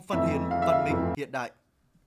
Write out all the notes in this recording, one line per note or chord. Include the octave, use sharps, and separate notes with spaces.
F2 E3 A3 C4 E5
F5
E5
F5
F2 E3 A3 C4